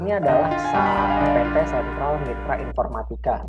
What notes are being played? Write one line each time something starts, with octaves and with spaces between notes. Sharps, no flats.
F5
D3 D#5 G5
F4
G#5
G3 D#5 G5
G5 B5
D4 G5 B5
F5 G#5
D#5
D3 D5 F5
F4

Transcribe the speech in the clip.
ini adalah sa PT Sentral Mitra Informatika.